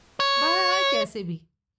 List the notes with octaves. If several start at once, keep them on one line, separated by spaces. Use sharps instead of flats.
C#5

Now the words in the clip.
बहरहाल कैसे भी